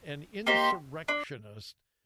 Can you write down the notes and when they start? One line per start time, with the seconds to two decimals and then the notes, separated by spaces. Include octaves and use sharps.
0.47 A#3 D#4 G4 C5
1.08 D4